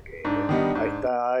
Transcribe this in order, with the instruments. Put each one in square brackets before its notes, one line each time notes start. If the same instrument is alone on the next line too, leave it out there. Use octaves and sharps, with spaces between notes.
[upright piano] G#2 [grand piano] D4
[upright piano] D#3 G3 B3 D#4
G#2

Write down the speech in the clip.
que ahí está